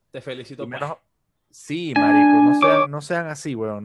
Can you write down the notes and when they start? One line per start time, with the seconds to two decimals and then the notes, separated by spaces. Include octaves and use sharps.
1.96 D4 G#5
2.62 C#5 D6